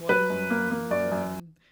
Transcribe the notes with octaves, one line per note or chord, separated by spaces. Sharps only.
F#3 B4
F#2
A#3
A#3
F#2 D5
F#2